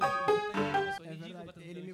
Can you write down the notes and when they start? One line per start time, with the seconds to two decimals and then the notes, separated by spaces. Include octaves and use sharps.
0.01 C#5 G5 D#6
0.28 G#4
0.54 G2 D3
0.74 G4